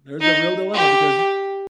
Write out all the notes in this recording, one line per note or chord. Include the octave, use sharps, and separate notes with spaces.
D#4
G4